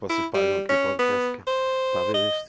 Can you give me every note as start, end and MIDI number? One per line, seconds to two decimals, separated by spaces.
0.09 0.26 64
0.34 0.63 55
0.69 0.93 61
0.99 1.33 59
1.47 2.12 72
2.14 2.39 75